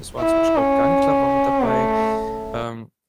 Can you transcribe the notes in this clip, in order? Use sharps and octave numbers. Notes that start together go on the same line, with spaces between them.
E4
C#4
A3